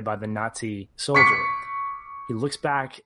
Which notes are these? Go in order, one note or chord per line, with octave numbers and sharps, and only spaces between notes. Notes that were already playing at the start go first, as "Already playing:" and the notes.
C#6 D6 B6 C#7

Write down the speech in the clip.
by the Nazi soldier, he looks back